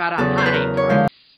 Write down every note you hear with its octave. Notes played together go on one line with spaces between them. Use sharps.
E2 C#3 F#3 A4
C5
B4
A#4
C#5
D3 F3 G#3 C5